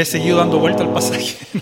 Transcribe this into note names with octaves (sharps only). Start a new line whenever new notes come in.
G#2 B2